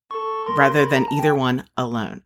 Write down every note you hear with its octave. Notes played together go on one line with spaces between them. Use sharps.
A4 C#6
A#4 C6
C6
A#4 B5
A#5
A5
G5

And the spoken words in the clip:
rather than either one alone.